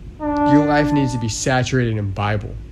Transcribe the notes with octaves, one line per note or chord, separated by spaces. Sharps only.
D4